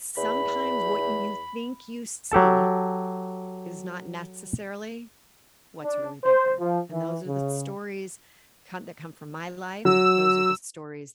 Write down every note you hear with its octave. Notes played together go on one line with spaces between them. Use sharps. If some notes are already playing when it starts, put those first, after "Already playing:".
E2 B5
F#3 G4 A4 A5
D4
C5
F3
E3
C#3
F#3 E6